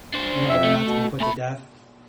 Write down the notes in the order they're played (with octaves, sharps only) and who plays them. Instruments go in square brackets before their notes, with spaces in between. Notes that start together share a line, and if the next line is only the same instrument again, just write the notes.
[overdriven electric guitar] D4 C5
[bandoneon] F2 E5
[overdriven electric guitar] A3
[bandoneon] B2
[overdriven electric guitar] A#2 B5 [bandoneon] A3